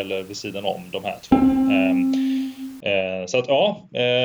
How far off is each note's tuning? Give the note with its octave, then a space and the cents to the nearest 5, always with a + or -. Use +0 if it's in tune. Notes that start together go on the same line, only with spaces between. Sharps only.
C4 +25